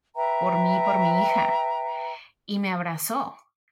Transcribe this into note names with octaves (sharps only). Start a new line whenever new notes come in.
B4 E5 G5 A#5